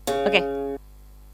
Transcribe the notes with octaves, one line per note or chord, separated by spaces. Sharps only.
C#3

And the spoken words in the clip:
Oke, okay.